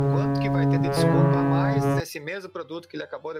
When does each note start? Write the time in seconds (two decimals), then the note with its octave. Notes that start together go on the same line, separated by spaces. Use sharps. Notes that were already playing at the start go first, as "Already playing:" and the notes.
Already playing: C#3
0.80 C#3
0.97 E3
1.13 C#3
1.77 C#3